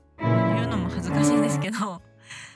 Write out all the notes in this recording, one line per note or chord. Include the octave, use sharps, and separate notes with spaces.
A#2 C#3 E3 E4
E2
D3 C#4 D4